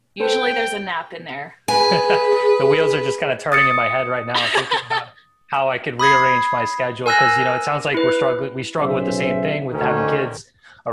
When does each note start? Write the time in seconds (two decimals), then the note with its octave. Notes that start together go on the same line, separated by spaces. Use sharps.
0.20 A4 B4 C5 G5
1.68 G#4 B4 G#5
3.52 D#6 A6 C#7
6.00 B5 D#6 G#6 C7
7.06 A#4 G#5 E6 F#6 A#6
7.94 E4 B4
8.78 B1 C#3 G#4 C5 E5
9.72 D2 D3 D#3 C#4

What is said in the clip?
Usually there's a nap in there. the wheels are just kind of turning in my head right now how I could rearrange my schedule because you know it sounds like we're struggling we struggle with the same thing with having kids yeah.